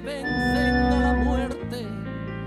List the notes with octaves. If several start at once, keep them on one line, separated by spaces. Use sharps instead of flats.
C2 B3 A6